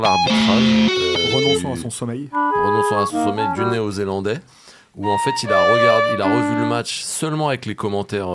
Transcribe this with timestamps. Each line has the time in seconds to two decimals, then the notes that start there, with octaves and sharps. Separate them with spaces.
0.05 G#5
0.27 A3 C5
0.88 F#4
1.16 A4
2.33 D4 B5
2.51 G#4
2.95 C#6
3.12 A#3 D#4
3.36 C#4 A5
3.56 G3 F#4
5.04 A#5
5.46 D5
6.21 D4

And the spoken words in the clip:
l'arbitrage. renonçant à son sommeil. Renonçant à son sommeil du néo-zélandais. Où en fait, il a, regardé, il a revu le match seulement avec les commentaires